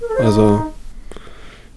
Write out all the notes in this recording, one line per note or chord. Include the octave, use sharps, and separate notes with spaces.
A#4
A4
C5
D#4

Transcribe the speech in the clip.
Also